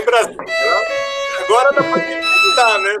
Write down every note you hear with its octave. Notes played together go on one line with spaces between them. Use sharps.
E5
C#5
E4
E6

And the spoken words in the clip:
em Brasília. Agora na pandemia não dá, né,